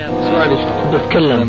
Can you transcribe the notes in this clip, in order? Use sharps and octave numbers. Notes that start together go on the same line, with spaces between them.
D#3 F3 A#3 B3 D#4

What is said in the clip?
سؤال إن شاء الله. بتكلم.